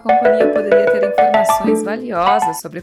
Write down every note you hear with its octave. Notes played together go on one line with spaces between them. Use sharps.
D5 F#5
B4 E5
D4 F#4 A4 D5
D5
B4 E5
B4
D5
D5 F#5
E5 A5
A5 D6
A3 D4 A4
F#5 B5
A5